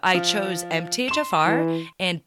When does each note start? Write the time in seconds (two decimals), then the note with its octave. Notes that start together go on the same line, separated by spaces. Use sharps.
0.14 F3
1.08 C6 E7
1.46 E3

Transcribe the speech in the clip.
I chose MTHFR and